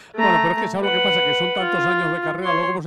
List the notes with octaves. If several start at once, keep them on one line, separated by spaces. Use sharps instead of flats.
A3 A#5
B4 F#5
F4
C#5 C6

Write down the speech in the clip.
Bueno, pero es que ¿sabes lo que pasa? Que son tantos años de carrera, luego hemos